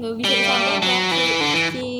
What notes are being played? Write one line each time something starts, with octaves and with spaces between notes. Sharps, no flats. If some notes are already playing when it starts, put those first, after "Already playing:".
G3
F#3
E3
D3
E3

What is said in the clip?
nggak bisa Iya. disampaikan reaksi si